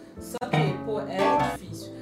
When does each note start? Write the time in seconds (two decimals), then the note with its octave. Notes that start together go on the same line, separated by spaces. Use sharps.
0.53 D#3 A#4 F#5
0.66 C#3
1.19 C#4 D4 G4
1.39 C#3 B3